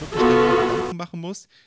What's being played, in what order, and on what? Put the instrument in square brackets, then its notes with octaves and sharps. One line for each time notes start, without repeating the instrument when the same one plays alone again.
[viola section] B3 F4 F#4 A4